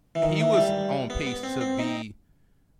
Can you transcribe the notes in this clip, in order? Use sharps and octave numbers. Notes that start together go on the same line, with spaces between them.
E3
D#3
E3
A3
G3
B3
B3
C4
C4
D#4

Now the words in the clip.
he was on pace to be